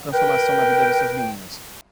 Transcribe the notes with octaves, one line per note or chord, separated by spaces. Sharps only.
A#4 B4 G5